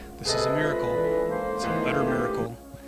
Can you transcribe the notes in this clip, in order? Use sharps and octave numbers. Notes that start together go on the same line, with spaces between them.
C3 G#4 A4 B4 D#5
F4 B4 A#6
E3 D4 A4
A#3 C5
D#3 E3 A3 B3
G4